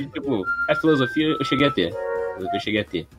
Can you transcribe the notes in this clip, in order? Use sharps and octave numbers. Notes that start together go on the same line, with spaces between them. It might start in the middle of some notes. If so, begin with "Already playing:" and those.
G#4
F6
G6
E6
F#4 A#4 C5 C#5
F5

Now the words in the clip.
de, tipo, a filosofia eu cheguei a ter. Eu cheguei a ter.